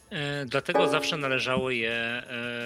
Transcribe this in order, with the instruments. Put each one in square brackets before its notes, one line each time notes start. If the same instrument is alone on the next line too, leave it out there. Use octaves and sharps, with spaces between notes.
[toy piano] C#4 F4 G#4 A4 D5 G#5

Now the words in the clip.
Dlatego zawsze należało je